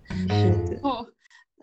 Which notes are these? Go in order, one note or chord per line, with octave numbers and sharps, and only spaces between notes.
F#2
G#2
F2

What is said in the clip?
是的。哦，